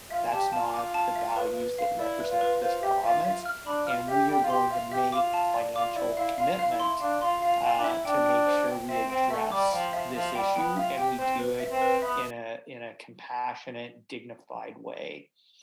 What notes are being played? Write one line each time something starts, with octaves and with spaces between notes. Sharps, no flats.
F4 E5
G4 A5
F4 A5
D6
A5
E5
B4
B4
F5
E4 D5
B4
F4
B4
F4 C5
G4 E5
F4 E5
F4 E5
F6
D4 B5
F4 F6
G4 E5
G4 G5
F4
G4 C6
F4 E5
G4 E5
F4 D6
A5
D5
F4 D6
E4 D5
E4 F5
F4 F5
F5
E4
C6
D4 F5
F4 C6
F4 F5
F4 G5
D4
E4 E5
D4 G5
G5
C5
G5
C4 E5
C4 G5
A3 E5
G3 D6
F3 G5
F3 E5
F3 E5
G3 G5
B3 G5
F4 E5
G4 G5
C4 C5
B4
E5
C4
B4
B3 E5